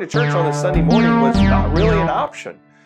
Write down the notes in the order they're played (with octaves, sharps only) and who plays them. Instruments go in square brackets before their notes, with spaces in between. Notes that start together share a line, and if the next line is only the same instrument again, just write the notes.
[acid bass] D3
[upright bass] E3 C4
[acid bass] A#3
[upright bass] E1 C#3 [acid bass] G3
[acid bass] E3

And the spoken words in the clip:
to church on a Sunday morning was not really an option.